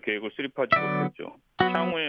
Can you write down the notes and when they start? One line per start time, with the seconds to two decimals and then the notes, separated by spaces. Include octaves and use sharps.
0.72 E5
0.76 D3 F#3 B3 D5
1.60 F#3 B3 F#4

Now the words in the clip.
계획을 수립하지 못했죠. 향후에